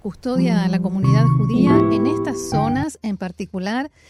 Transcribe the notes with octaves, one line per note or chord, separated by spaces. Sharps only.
F3 G3
D2 C3 D#3 C#6
F3 G#3 B3
A2 B3 E4 G4 C#6
G2 D3 G5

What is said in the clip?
custodia a la comunidad judía en estas zonas en particular